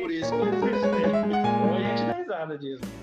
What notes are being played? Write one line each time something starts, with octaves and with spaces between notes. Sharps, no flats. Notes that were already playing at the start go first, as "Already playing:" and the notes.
A#2 C#5
A#4
G#3 G#4
F#4
G#3 A#4
B4
G#3 C#5
B4
G#3 C#5
E5
G#3
F#5
A#2 G#5
G#3
A#2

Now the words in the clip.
por isso ficou mesmo. por isso mesmo. Hoje a gente dá risada disso.